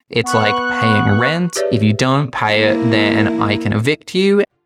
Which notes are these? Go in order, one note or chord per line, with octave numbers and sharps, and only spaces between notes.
B3 C#6 F#6
G4 G#4 B4 C#5 D5 E5
A#3 E4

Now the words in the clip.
It's like paying rent. If you don't pay it, then I can evict you.